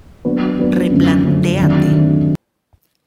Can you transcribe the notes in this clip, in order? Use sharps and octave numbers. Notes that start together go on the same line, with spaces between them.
F#3 B3 D4 F#4 B4
F#3 B3 D4 F#4 B4
F#2 D3 F3 A3 C#4
F#2 D3 F3 A3 C#4
C3 D#3 F#3 A3 D4
C3 D#3 F#3 A3 D4